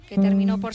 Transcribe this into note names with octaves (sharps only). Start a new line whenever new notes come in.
G3